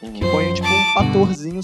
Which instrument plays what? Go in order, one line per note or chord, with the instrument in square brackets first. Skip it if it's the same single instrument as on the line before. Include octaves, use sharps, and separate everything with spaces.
[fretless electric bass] F#2 F3 [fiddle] C5
[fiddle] A5 D6
[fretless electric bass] G2 B2 D3 [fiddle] F#4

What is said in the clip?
que põe, tipo, um fatorzinho